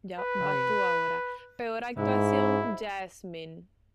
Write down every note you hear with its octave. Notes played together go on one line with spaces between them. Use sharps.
B4
G#2 E4